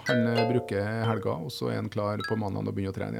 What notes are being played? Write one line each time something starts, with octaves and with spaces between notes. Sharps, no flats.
B4 D#5 F#6 G6 B6
A4 C5 C#5 F5 A5
A#4
E6 G#6